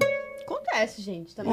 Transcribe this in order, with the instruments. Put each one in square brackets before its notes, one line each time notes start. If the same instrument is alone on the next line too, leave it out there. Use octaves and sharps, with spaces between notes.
[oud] C#5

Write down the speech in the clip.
Acontece, gente, também.